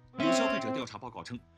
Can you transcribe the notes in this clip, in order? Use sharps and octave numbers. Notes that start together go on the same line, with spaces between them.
C4 C#4 E5